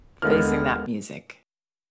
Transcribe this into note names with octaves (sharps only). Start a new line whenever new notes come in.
D#2 D3 G#3 B3 F6